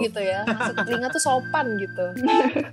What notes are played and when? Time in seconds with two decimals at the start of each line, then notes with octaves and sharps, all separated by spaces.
0.20 G6
2.27 A4 G#5 A5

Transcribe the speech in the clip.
gitu ya, masuk ke telinga tuh sopan gitu.